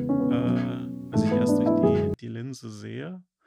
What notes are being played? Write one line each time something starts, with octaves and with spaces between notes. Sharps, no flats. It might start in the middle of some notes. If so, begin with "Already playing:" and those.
Already playing: E2 C#3 G#3 B3
C#4
B3
C#4
B2 F#3
G#2 E3 G#3 A3
B3
D4
E4
F#2 D3 G#3 G#4